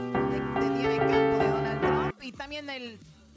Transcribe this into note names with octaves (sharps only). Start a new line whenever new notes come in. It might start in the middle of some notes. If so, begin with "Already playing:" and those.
Already playing: B2 G4
C#2 G4
C#3 G4
A4
C#3 G4
A4
D2 G4
D2 F#4